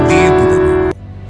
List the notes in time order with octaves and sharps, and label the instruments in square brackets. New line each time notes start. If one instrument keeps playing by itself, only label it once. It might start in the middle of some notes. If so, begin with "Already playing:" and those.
Already playing: [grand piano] E1 E2 C#3 F#3 D4 E4
F#4
E4